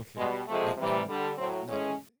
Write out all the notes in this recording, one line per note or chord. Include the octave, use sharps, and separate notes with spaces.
B2 G3 G#3
C3 F3 G#3 A3
C3 E3 G3
D3 G3
A2 F#3 C4
A2 E3 G#3 C#4